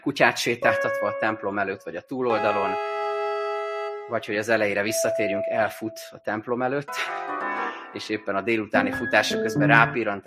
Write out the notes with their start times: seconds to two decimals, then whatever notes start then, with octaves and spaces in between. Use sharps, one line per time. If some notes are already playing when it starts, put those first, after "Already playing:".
0.62 C#5
2.30 G#4 E5 G#5
4.88 E5
6.88 B4 E5 F#5
7.06 F3 G4 D#5
7.28 D4 F#4 B4 D#5
7.40 G#3 C4 E4 A4
7.56 B3 G4 A4 A#4
8.75 C4
8.93 G#6
9.30 A3
9.56 D3
9.82 G#6